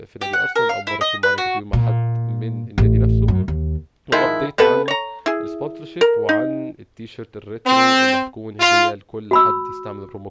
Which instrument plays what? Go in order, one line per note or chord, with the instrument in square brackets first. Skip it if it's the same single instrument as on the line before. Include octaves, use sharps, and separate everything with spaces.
[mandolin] G4
F#5
A#4
F5
E4
D#5
B4
F#4
[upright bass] A#2
A1
F#2
D#2
[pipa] D#3 F3 G#3 E4
C3 B3 A4 B4
C#5 A#5
E4 G#4
A#4
D#4
[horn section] C4
F4
[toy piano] F#4 B5 E6